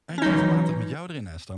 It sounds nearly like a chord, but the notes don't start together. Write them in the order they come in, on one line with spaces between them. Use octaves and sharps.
C#4 D#4 F#3 E3